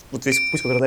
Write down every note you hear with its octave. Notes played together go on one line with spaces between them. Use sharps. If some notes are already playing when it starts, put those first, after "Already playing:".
D7